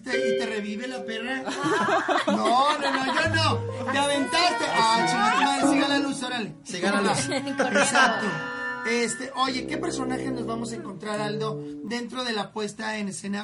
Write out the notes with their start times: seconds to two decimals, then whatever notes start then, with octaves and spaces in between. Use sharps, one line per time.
0.13 G4 C5
3.26 G#2
3.51 A#4
3.69 C5
4.14 B4
4.47 A#4
4.99 F#5
5.63 C#4 D#4
7.18 C#4 G6
7.99 B3 B5 F6 A6
9.46 C2
11.16 D3